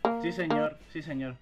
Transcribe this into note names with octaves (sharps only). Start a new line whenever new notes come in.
A#3
A#3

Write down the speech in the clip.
Sí, señor, sí, señor.